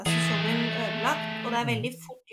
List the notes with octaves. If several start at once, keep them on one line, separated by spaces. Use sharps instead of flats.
E3 A3 G#4